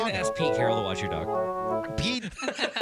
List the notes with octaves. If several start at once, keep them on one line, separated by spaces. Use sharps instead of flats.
A2
C#5
A2
B4
F#3 G#4
F#3
A2
G#4
F#3 F#4
A2
E4
A2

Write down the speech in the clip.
gonna out. ask Pete Carroll to watch your dog? Pete,